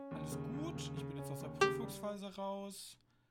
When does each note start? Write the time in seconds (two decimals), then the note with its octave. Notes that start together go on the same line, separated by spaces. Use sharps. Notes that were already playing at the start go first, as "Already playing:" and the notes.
Already playing: C#4
0.11 D#2
0.32 C#3
0.53 D#2
0.75 C#3
0.97 C#3
1.18 C#4
1.40 D#2
1.61 C#3 G4
1.83 G3